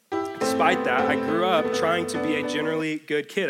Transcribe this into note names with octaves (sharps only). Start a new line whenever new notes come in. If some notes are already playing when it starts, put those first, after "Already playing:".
E4 G4
A3 C4
B3
A3 C4
A3
B3
A3
B3
B3
B3 D4
B3 D4
D4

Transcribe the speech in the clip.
Despite that, I grew up trying to be a generally good kid.